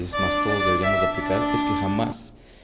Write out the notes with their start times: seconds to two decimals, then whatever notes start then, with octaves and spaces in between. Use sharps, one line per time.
0.13 D4 D5
0.48 D5
0.83 E5
1.17 D4 D5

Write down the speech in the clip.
es más, todos deberíamos de aplicar, es que jamás